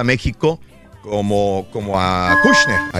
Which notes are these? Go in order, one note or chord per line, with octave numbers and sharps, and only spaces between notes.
D4 C6 G#6